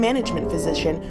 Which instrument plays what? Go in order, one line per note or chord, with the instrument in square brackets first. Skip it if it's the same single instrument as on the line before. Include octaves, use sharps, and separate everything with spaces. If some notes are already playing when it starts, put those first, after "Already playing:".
[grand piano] A#1 G#2 C#5 E5 C6
G3 G#3 C#4
D3 D#3 F3 G#3 C#4 D4
G3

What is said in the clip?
management physician